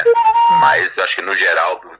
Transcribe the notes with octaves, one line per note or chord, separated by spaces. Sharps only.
A#4
A#5
A5
A#5